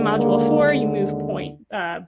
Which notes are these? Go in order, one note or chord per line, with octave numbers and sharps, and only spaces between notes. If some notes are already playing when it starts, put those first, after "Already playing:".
Already playing: D#2 D3 G#3
A#3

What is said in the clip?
module four, you move point, uh,